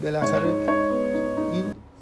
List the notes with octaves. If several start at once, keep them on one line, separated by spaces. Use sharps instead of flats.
G#2 C#5
D#4
D#4 C#5
B3
D#4
D#4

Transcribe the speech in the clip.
بالاخره این